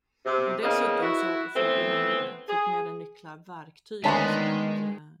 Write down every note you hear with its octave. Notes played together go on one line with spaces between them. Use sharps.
C3
E2 C#3 A#3 B3 D#5
E4 F#4
E3 A3 B3 C4
G#4
D2 D#3 G#3 B3 C#4 D4 A5 B5